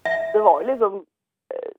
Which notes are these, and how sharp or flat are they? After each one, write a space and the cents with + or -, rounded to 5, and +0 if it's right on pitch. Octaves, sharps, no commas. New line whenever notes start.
E5 -5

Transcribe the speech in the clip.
det var jo liksom